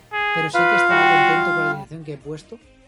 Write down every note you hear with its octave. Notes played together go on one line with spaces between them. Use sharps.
G#4
F4 B4 F5
G3 F#4